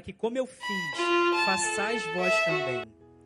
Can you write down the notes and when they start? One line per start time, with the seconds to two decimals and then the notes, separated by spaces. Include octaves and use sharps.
0.62 B5
0.95 F4
1.34 A5
1.67 A4
2.20 E5
2.51 F#4